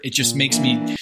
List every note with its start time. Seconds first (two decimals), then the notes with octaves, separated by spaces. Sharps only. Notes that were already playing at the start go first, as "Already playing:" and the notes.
0.18 A#2
0.48 E3 A#3 D4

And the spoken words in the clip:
It just makes me